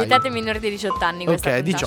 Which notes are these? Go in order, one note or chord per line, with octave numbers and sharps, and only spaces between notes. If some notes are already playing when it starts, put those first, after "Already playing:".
E6
C6